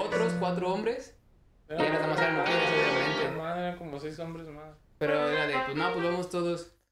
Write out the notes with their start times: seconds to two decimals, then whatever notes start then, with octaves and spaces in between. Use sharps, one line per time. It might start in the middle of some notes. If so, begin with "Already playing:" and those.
0.12 F3 B4 C#5 D5
1.80 D#4 F#4 B4 C5
2.18 A#4 G5
2.46 F3 A3 C#4 G4
3.18 A4 D#5
3.43 D5
5.07 C#4
5.18 B3
5.33 C5
5.53 C4
5.77 A#4
5.99 G4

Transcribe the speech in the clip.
otros cuatro hombres. Y ahora nada más eran mujeres, obviamente. Era más, eran como seis hombres más. Pero era de, pues no, pues vamos todos.